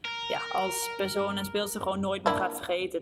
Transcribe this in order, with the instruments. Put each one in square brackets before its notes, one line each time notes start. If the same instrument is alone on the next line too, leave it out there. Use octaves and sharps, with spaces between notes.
[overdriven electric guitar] A#4
[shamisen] A#3 D4 E4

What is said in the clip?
ja, als persoon en speelster gewoon nooit meer gaat vergeten.